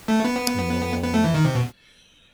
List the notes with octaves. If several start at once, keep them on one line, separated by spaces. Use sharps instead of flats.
A3
B3
B3
A3
E3
D#3
C3
B2